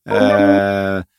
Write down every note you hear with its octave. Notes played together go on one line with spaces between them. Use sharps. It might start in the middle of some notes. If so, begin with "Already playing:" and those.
A#4
C4
D5
D4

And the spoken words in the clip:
Eh,